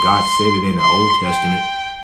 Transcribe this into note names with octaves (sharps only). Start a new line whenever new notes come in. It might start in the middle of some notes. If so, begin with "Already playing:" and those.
Already playing: C6
C6
G5